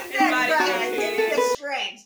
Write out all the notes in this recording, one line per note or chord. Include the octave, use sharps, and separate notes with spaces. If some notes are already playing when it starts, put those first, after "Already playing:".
D#4
F#4
G#4
A4
B4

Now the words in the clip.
it's that His body right. Give me the stretch.